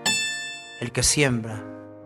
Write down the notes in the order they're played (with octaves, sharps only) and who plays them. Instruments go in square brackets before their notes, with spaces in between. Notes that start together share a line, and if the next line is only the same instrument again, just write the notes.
[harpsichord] A5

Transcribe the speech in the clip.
el que siembra